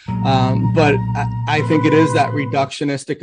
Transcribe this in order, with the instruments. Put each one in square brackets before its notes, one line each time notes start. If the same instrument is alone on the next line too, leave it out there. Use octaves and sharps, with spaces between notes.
[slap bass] B1 F#3 G#3 [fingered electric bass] A#2 [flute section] A#5
[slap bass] A2 F3 C4 [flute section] B4 B5 C6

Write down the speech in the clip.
Um, but I, I think it is that reductionistic